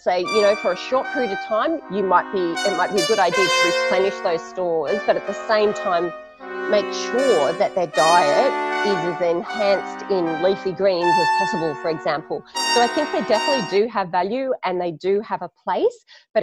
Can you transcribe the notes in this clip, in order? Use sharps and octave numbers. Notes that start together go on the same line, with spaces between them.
A#3 D#4 F#4 D6
G5
C4 D#4 F#4
F#5
D5
A#3 F#4 C5
A3 C4 F#4 D5
D#5
D#5
G3 C4 F#4
D5
A3 D4 F#4 D#5
F#5
G3 C4 D#4 G4 F#5
G5
A#3 F#4 A5
A3 C4 D#4 F#4 A#5
A#5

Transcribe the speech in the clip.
say, you know, for a short period of time, you might be, it might be a good idea to replenish those stores, but at the same time, make sure that their diet is as enhanced in leafy greens as possible, for example. So I think they definitely do have value and they do have a place, but